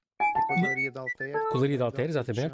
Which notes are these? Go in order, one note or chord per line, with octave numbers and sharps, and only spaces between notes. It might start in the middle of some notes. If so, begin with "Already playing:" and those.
G#5 D7
A5
F#5 C#7
B6
C#7
B6
A6
A4 G#6
E6
C#6